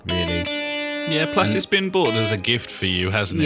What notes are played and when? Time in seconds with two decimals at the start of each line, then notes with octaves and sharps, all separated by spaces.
0.10 E4
0.28 D4
0.46 D4
2.06 E4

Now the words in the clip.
really. Yeah, plus it's been bought as a gift for you, hasn't it?